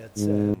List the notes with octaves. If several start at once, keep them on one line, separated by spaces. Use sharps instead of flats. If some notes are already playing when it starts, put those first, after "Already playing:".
G#2